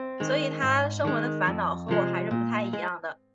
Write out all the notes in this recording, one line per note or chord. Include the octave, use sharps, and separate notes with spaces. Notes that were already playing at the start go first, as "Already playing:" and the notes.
Already playing: C4
D#3 G#3
G#2
D#3 G#3
F2
C3 F3 G#3
A#2
G#3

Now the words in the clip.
所以他生活的烦恼和我还是不太一样的。